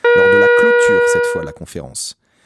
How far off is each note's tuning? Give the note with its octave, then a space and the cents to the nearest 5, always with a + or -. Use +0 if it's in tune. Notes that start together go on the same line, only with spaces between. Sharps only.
B4 -45